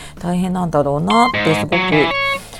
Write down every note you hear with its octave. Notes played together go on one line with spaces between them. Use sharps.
C6
G#2
F#3
E3
C#5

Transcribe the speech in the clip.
大変なんだろうなってすごく